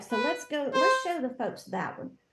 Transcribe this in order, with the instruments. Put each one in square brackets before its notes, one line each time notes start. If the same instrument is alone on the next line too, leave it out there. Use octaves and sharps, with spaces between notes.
[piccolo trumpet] B4
C5